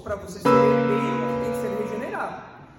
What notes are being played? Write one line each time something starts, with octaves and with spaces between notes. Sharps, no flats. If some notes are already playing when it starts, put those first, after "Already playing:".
C#3 A#3 B4 B5 E6